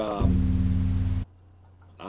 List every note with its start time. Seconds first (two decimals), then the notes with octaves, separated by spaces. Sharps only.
0.20 D1 F#2